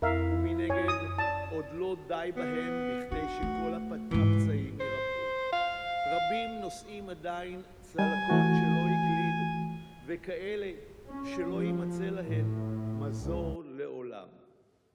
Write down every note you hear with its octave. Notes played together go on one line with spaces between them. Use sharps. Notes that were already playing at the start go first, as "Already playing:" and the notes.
F2 E4 A#4 E5 F5
F#2 C#5 G#5
D#6
D5 A5
B3
D4 F#4
A3
A1 G#2 E3
C5
F5
G3 G#5
E3 A3 F#4
C#4
F3
A2
C#2